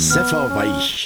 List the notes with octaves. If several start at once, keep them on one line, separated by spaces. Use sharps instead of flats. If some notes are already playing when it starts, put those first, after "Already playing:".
B3 F6
C#4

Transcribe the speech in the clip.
Sefferweich.